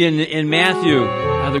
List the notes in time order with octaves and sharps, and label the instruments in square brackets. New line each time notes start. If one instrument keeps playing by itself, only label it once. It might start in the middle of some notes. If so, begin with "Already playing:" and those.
[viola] G#3 [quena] F#4
[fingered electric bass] A#2 G3 [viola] C4 C#5
[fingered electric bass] E2 B2 D#3 [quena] A4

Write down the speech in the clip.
in, in Matthew, uh, the